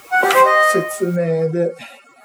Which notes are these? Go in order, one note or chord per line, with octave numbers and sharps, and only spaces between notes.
F#5
G4
C5
D#5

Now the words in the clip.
説明で、